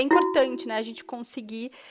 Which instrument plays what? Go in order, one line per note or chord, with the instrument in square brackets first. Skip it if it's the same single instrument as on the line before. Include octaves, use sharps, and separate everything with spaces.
[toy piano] E4 F#4